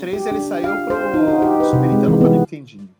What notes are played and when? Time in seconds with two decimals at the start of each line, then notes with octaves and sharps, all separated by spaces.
0.13 G4
0.31 D4
0.64 F5
0.90 C5
1.14 D#4
1.28 F#4
1.42 G4
1.60 B4
1.73 C3
1.92 G#3
2.08 E3
2.21 B3